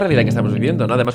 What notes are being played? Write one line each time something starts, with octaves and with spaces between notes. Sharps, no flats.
A#2 D3 G3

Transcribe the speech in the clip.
realidad que estamos viviendo, ¿no? Además